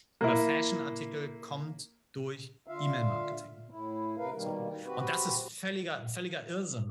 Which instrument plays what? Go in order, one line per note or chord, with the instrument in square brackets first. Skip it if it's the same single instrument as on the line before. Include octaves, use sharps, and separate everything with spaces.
[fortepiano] A#3 E4
[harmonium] D3 F4 E5 F5
A2 E4
C3 A#4 B4 F5
B2 D#3 G3 A#3
C4 F#4 G4 B4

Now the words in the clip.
oder Fashion-Artikel kommt durch E-Mail-Marketing. So. Und das ist völliger, völliger Irrsinn.